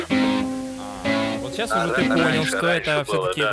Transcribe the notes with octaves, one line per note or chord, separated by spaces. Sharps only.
G#2 C4
A2 C#4
A#2 C4
A#2
A2